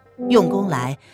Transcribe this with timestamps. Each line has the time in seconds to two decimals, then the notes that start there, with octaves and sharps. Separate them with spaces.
0.19 F2 C3 F3 G3 B3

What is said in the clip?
用功来